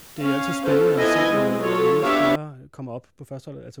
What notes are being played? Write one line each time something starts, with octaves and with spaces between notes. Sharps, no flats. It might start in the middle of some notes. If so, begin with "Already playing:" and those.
C#4 F5
B3 C#4 F4 A4 C5
F3 B3 E4 D#5 G#5
G#3 C4
F#3 F4 A4 C#5
B3 D4 G4 C#5 E5 F5